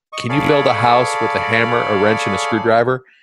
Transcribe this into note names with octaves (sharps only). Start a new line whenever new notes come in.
D#5 C#6
G#4 A4 C#5 D5 F5 B5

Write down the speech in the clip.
can you build a house with a hammer a wrench and a screwdriver